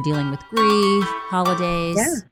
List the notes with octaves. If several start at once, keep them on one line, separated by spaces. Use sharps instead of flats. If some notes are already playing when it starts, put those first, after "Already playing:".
Already playing: B5
C#4 G4
C#4 G4 C#6
D6
C#6
A3 E4 G4
A3 E4 G4 D6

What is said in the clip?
dealing with grief, holidays? Yeah.